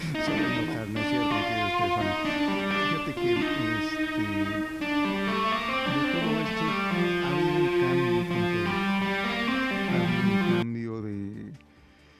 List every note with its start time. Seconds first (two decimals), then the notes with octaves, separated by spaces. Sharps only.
0.15 D#4
0.28 D4
0.37 D#4
0.96 D4
1.30 F4
2.01 D#4
2.25 D4
2.48 G3
2.71 D4
3.17 F4
3.36 D4
3.41 D#4
4.81 D4
5.05 G3
5.27 A3
5.52 A#3
5.69 C4
5.86 D4
6.04 C4
6.21 A3
6.45 A3
6.68 G3
6.91 F3
8.31 F3
8.65 G3
9.02 G3
9.24 A#3
9.47 C4
9.71 G3
9.88 F3
10.06 G3
10.24 G3
10.41 F3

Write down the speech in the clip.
Se va a enojar, no, es cierto, me quiere Estefano. Fíjate que este de todo esto ha habido un cambio con todos. Ha habido un cambio de,